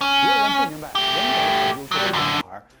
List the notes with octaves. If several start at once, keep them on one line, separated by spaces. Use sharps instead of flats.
C#4
A3 G4
F#3 G3
F#2 D3